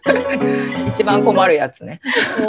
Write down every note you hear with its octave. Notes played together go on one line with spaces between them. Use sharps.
F2 C#5
B4
C#5
C#3 G#3 B3
F2
C#3 G#3 B3
C#5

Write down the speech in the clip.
一番困るやつね。